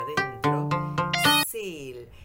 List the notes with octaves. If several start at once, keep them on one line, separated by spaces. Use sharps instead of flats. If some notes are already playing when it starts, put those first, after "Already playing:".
Already playing: C5
G4
D3
F3
F3
F5
D4 D#5